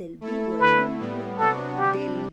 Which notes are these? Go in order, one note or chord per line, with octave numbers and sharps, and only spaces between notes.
A3 E4 A4
D3 A3 E4 B4
A2 G3 B3
C3 F#3 B3 D4 F#4 A4
C3 G3 D4 G4